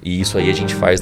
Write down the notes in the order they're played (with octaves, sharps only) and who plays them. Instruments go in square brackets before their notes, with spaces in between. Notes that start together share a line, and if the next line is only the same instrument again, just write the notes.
[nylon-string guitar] G#2
D#3 G4
G#2 G3 D#4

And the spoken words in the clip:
E isso aí a gente faz